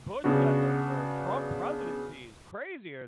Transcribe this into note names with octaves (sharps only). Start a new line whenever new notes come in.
C#3 B3 D4 F#4